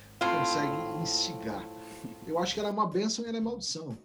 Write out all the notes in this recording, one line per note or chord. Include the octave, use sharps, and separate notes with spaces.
A2 C4 F4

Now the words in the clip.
consegue instigar. Eu acho que ela é uma bênção e ela é maldição.